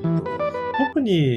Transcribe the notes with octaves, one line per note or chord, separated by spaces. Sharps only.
E3
B4
D5
B4
A5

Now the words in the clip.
ど。特に、